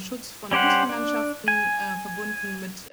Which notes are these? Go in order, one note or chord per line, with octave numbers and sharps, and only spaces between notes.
G3 C#4 G4 C5 F#5
D4
G#5